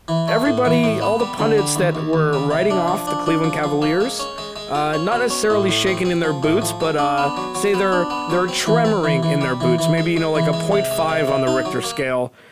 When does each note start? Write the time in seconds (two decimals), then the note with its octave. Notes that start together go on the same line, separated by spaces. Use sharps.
0.08 E3
0.28 A3
0.45 A2
0.65 E3
0.84 A2
1.01 B3
1.20 G3
1.39 D3
1.58 G3
1.76 D#2
1.95 D#2
2.13 D#2
2.33 G3
2.51 C3
2.70 D4
2.88 F3
3.07 D4
3.26 D4
3.44 F3
3.64 F3
3.82 A#3
4.00 G#3
4.19 C#4
4.38 G#3
4.56 G#3
4.75 F4
4.93 C#4
5.12 B2
5.30 C#4
5.50 A2
5.69 A2
5.87 C4
6.05 C4
6.24 F3
6.43 A2
6.62 F3
6.80 G#3
6.98 D4
7.18 B3
7.37 F#3
7.55 F#3
7.74 B3
7.92 D4
8.10 B3
8.30 F#3
8.48 C4
8.67 E3
8.85 C4
9.04 E3
9.23 E3
9.41 G3
9.60 E3
9.79 E3
9.98 G#3
10.17 G#3
10.35 E3
10.53 G#3
10.72 C3
10.91 G#3
11.09 C3
11.27 C3
11.47 D#4
11.65 F#3
11.83 A#3